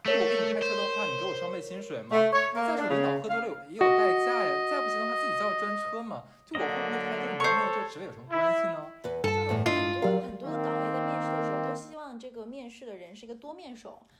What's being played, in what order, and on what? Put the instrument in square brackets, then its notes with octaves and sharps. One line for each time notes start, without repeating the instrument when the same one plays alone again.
[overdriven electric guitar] A3 [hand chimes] A#4 C#5 B6
[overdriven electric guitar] C5
[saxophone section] A3
C#5
A#3
D4
C#3
F5
[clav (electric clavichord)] F#4 [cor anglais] D#5
[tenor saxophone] D3 [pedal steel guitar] F#3 A#3 D#5
[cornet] A4 [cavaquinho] C5 C#6 [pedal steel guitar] C#5
[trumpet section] E4
[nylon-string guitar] E2 B4
[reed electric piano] G2 [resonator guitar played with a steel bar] A4 [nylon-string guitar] G#5 A5
[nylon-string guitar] E2 A2 E3
[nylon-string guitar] D4 E4 D#5 [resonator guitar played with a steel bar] F4
[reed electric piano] F#3 G4 A#4 [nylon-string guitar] D5 F5
[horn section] D#3 A#3 C4